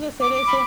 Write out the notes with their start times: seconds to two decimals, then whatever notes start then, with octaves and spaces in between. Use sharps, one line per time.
0.21 D6
0.34 D6
0.47 B5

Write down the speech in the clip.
de hacer es